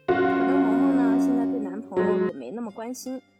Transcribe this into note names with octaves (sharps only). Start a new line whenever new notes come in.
F#2 F4 F#4
F#3 G#3